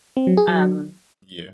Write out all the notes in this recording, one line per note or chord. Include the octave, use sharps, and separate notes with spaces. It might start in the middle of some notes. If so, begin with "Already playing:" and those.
C4
F#3
G#4
F#3